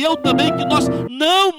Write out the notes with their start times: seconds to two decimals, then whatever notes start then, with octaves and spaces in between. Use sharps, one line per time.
0.09 D5
0.24 E1 E2 C3 F3 F5
0.36 F5
0.47 E5
0.59 F5
0.70 E1 E2 C3 F3 E5
0.85 D5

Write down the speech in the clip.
eu também que nós não